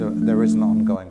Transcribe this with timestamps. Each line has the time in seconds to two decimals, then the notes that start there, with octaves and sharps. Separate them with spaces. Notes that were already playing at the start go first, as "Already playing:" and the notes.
Already playing: F3 A3 D4
0.22 A3
0.63 A3